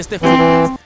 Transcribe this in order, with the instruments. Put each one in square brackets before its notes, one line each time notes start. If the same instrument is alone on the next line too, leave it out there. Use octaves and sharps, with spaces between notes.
[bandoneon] E3 [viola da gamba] C4
[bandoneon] E3